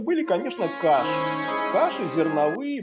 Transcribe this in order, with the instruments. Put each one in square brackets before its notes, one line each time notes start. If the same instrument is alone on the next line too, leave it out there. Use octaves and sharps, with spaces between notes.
[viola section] F4
[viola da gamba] C#4
[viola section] D#3 C5 [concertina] E4
[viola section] G#3 [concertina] D#4 E4 G#4
[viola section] G3 [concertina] C4 G#4
[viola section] G#5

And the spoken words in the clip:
были, конечно, каши. Каши зерновые,